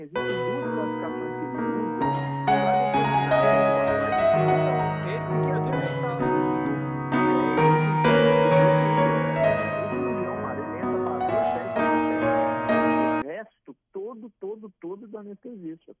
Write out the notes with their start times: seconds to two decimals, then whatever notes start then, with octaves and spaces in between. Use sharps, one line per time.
0.16 B2 B4
0.62 A#3 D#4
1.09 B2
1.55 A#3 D#4
2.01 C#3 A#5
2.47 G#3 C#4 F#5
2.94 C#3 G#5
3.04 A#5
3.14 G#5
3.31 D#5
3.40 G#3 C#4 E5
3.87 G#2 D#5
4.12 F#5
4.18 E5
4.33 D#3 F#3
4.48 F#5
4.79 G#2 A#5
5.26 D#3 F#3
5.73 C#3 B4
6.19 F#3 B3 D#4
6.65 C#3
7.12 F#3 B3 D#4
7.57 D#3 A#4
8.04 A#3 C#4 B4
8.51 D#3 C#5
8.97 A#3 C#4 C#5
9.36 E5
9.44 G#2 D#5
9.90 F#3 B3
10.37 G#2
10.83 F#3 B3
11.21 F#5
11.29 A#2 E5
11.76 A#3 D#4 D#5
12.22 A#2 C#5
12.69 A#3 D#4 D#5